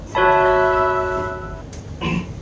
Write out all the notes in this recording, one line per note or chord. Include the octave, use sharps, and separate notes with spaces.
F#4 C#5 E5 A5 B5 F#6